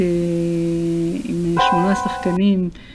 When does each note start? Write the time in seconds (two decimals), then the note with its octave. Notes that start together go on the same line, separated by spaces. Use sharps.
1.57 B4 C5 F#5 G5